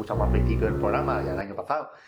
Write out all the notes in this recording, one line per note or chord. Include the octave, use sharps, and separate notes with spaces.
B1
C#2